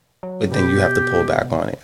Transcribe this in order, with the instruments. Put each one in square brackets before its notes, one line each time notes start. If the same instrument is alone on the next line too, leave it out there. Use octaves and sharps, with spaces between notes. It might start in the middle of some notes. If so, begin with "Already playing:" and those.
[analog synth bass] F#3
[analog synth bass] B2 [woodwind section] G4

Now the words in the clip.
but then you have to pull back on it.